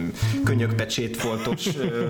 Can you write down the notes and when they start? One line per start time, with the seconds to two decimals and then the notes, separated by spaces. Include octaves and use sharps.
0.22 A2
0.33 C#4
0.44 A2